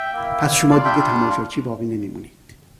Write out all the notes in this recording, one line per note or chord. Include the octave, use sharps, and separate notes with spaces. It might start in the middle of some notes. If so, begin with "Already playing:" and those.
Already playing: E5 G5
A#3 E4
G3 D4 F4 D5 F5
E5 G5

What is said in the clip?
پس شما دیگه تماشاچی باقی نمیمونید.